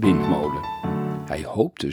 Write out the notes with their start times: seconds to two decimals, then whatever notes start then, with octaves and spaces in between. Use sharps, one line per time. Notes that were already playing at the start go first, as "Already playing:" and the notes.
0.03 F#2 D3 A3 C6
0.23 A5
0.44 B5
0.63 A5
0.83 F#2 D3 A3